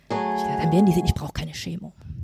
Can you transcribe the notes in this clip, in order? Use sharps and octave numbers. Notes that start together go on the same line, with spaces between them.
F#3 A3 G#4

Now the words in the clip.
Ich dachte, dann werden die sehen, ich brauche keine Chemo.